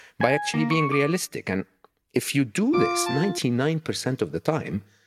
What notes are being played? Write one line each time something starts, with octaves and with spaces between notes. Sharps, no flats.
G#5
A#3
C#6
D6
F4 D6
A5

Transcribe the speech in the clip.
by actually being realistic. And if you do this 99% of the time,